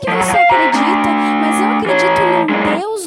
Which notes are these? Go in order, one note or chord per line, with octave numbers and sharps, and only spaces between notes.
F3 F#3
F5
C5 A#5
A3 D4
E3 C#5
F#2 G#3